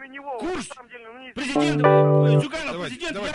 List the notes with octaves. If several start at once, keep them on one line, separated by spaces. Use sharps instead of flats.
D3
G4 B4 D5